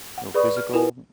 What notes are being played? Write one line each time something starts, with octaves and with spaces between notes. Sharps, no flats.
F#5
G#4 B4 D5 B5 C#6 D#6
F6
E4 F4 A#4 B4 G#5